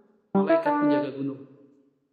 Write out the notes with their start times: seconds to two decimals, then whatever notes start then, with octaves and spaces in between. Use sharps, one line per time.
0.35 G3
0.49 E4
0.66 D4